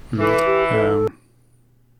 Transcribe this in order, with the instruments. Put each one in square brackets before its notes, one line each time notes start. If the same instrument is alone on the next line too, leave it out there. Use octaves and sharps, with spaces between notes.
[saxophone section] E3 [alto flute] A4
[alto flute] G4
A4